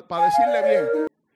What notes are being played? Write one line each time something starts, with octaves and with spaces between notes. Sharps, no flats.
G#5
F5
D5
C#5
A#4
D#4